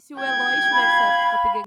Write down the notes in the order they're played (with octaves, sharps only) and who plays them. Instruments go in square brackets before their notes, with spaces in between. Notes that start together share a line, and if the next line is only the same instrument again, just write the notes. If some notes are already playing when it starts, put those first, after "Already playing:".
[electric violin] G5 G#6
[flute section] F5 B5